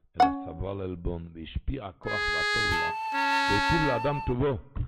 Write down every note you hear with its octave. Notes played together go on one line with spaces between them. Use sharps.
C#4 F#5
G#4
A5
C#4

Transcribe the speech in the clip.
אלא סבל עלבון, והשפיע הכוח והטוב לה, והיטיב לאדם טובו.